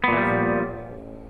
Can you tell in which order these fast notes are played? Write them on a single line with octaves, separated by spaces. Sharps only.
B3 A#2 E3 G3 F3